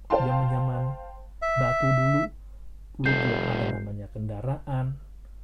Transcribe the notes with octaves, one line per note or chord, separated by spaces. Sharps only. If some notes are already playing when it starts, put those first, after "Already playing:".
C5 F5 G5 A5 C6
E5
F1 B2 G3 A4 G6 C7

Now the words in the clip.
zaman zaman batu dulu lu belum ada namanya kendaraan